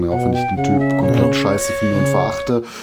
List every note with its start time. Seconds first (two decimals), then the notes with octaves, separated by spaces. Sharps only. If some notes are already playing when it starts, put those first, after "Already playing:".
0.11 B2 F#5
0.34 G5
0.57 C#3 F#5
0.79 E5
1.02 C#5
1.93 C#3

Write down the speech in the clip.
Ne? Auch wenn ich den Typ komplett ja. scheiße finde und verachte,